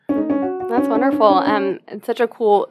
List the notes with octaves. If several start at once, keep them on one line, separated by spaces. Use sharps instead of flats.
C#4
D#4
C#4
F#4
F#4
C#4
C#4
C#4
C#4
C#4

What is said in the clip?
Mm-hmm. That's wonderful. Um, it's such a cool.